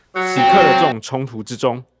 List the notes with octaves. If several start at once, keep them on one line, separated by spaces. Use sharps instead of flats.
F#3
C4
F#3
C4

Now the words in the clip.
此刻的这种冲突之中，